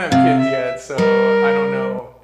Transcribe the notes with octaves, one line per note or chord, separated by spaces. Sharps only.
C3 F5
E5
G3 A#4